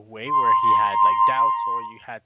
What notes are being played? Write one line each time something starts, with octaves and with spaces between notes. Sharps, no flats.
A#5 C6